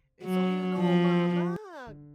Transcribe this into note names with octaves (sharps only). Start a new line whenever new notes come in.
F#3
F3